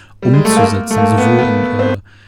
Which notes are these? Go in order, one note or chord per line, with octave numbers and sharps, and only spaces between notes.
G3
G#3
A3
A#3
A3
A#3
B3
B3
C4